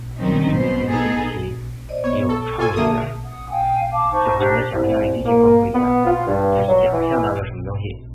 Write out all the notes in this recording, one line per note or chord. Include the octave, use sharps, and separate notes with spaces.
D#3 F#3 G3 C4 C#4 D#4
B2 C5
B3 D#4 G#4 A4
C5 D5 D#5
B3 C#5
A4 C#6
F4 A4 G#5
D3 A#3 G#4 E5 A5 D#6
F#5 D#6
F5 G5 G#5
F5 A5 D6
D#4 C5 A5 C#6
D4 D#4 G4 C5
C2
A#3
B3
F4
G2
F#3
E3